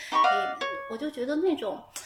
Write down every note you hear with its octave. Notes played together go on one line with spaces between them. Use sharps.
D#4 G4 B5 C#6
D5 D#5 F5 F#5
C#5